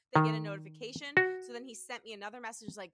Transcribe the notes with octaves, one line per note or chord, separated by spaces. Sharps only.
D#3
F#4